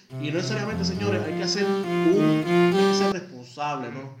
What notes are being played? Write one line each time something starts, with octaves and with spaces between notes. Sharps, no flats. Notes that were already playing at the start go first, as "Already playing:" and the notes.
C3
C3
F2 F3
G#2 G#3
F3 F4
G3 G4
F3 F4
D#3 D#4
F3 F4
G3 G4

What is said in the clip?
Y no necesariamente, señores, hay que hacer un hay que ser responsable, ¿no?